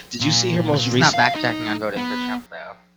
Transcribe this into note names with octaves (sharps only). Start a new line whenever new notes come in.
A#2
F5
D#4 D#5
B3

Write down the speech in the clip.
Did you see her most She's recent? not backtracking on voting for Trump though.